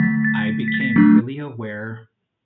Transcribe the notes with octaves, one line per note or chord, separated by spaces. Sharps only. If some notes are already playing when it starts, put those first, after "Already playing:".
Already playing: D3 F#3 A3 A6 B6
A6
B6
A6
B6
F#3 A3 D4 A6